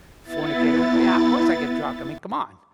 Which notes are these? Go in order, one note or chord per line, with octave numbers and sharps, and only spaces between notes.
B3 E4 A6